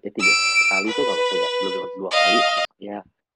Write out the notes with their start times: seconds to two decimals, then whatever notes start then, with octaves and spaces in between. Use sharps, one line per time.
0.20 E6 D7
0.87 B4
2.11 D#5 F5